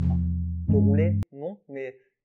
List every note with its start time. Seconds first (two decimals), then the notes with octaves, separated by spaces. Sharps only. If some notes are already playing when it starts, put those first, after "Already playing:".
Already playing: E2 C3 F3
0.68 G2 E3 G#3 C#4